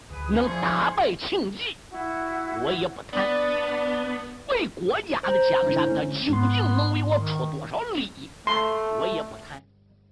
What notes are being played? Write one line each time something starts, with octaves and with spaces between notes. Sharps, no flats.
D2 G#4 B4 D#6
F3 D4 E4 G#4 C6 C#6 G#6
E4 F#4 F#5
B3 D4 D5
C5 A#5
D3 E3
D3 A3 C#4
G#2 B3 C6
D#3
A3 C6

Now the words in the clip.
能打败庆忌，我也不谈。为国家的江山，他究竟能为我出多少力，我也不谈。